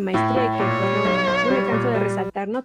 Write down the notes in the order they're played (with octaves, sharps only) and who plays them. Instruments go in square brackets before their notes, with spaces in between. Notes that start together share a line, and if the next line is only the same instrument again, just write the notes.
[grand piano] A2
A2
[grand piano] A#2 [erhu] C#5
[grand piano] G3
B1
B1
G3
A#2
G3